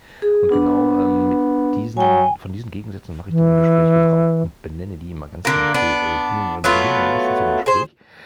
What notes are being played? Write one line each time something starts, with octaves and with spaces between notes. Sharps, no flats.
G#4
B3 D4
F#3 G5 G#5
E3
D3 A#3
B3 D4
F#3 A3 B3 F4
G#4 C5